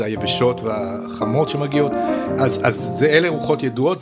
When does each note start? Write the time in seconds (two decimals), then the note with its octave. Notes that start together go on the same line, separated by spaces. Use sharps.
0.16 F2 C3 F3
0.69 A#2 G3
1.20 G#2 G3 D#4 G4
1.47 F4 G#4
1.73 A#2 G#3 D4 F4
1.91 D4 F4
2.03 D4
2.08 C4 D#4
2.26 G2 D#3 G3
2.78 C3 F3 G#3
3.31 C3 D#3 G3 A#3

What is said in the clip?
היבשות והחמות שמגיעות. אז, אז זה אלה רוחות ידועות